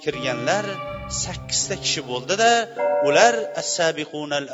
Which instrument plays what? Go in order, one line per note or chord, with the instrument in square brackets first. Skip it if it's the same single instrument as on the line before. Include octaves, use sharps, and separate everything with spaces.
[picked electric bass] C3 D#3 [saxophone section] C#4 D5
[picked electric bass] D1 C2
[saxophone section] C3
[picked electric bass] C#3
[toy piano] B4 C5 D5 F#5 A#5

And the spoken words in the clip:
kirganlar sakkizta kishi bo'ldida ular assabiqunal